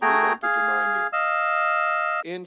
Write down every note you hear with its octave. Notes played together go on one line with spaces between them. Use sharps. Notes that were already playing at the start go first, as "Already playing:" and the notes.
A3 F#4 G#4 G5 A#5
G#4 F5
D#5 F5 E6